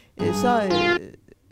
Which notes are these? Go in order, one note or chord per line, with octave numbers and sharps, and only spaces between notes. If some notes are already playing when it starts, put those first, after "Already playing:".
G2 G#4
F4